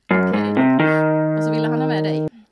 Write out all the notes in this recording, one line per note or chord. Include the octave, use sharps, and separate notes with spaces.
F#2
G#2
C3
D#3